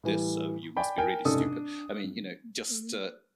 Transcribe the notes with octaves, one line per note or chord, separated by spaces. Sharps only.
A2 E3 G3
D5 G5 G#5 B5
A#4 G5 G#5
F1 G#2 C#3 A4 D5 D#6
D4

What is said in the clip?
This, oh, you must be really stupid. I mean, you know, just uh,